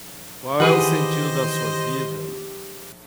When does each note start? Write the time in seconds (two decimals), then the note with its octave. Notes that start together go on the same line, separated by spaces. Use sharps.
0.60 D#3 E3 G4 G#4 B4 C5 D#5 F#5